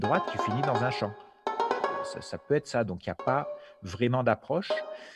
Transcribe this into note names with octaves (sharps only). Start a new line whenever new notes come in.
G#4
F4
E4
F4
F#4
G4
G#4
A4
A#4
B4
C#5
C#5
D5
D#5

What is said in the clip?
droite qui finit dans un champ. Ça, peut être ça, donc il n'y a pas vraiment d'approche.